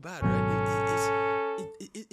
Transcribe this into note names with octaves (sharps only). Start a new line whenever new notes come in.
G#1 B2 F#3 C#4 A4